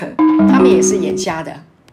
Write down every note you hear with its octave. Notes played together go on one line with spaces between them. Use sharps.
D#4
D#4
G3
C4
F#4